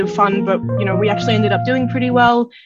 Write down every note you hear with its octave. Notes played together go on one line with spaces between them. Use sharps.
F3 G#4
A#3 A#4
A#2
C5
D5
F3 D#5
F5
A#2 F5
F3
A#2
F3